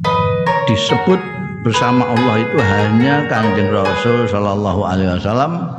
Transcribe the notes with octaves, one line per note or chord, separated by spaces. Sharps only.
B4 D#5
A#4 C#5
F#4 A#4
G#4
G#4 B4
G#4 B4
F#4 A#4
G#4
F#4 A#4
D#5
A#4 C#5
G#4 B4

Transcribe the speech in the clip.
disebut bersama Allah itu hanya Kanjeng Rasul Shallallahu Alaihi Wasallam